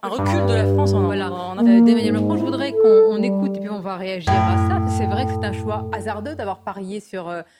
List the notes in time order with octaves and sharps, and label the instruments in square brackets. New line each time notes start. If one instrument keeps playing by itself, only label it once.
[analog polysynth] G2
[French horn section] A#3
G#2
E4
A4
G3
[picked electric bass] F#2 [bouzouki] A2